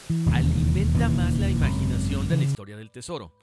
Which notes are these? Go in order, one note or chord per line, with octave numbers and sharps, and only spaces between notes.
E3
E1 D#2 C#3
E1 D#2 C#3 E3
G#1 F#2 C#3
C#3 E3